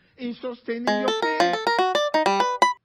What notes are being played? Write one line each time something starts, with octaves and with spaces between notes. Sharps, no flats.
G#3
A4
A#4
F3
A4
A#4
F#4
D5
D#4
G3
B4
B5